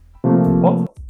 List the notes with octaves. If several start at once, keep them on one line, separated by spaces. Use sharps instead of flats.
C3 F3 A3 A#3